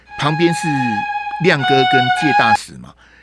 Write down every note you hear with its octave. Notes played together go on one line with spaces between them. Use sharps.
G#5
F#5
G#5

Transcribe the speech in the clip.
旁边是。亮哥跟介大使嘛，